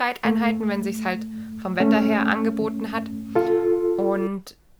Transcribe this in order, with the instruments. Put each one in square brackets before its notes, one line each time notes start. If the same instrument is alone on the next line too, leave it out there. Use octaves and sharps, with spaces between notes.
[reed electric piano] A3
A3 C#4
F4 A4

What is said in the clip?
Reiteinheiten, wenn sich es halt vom Wetter her angeboten hat. Und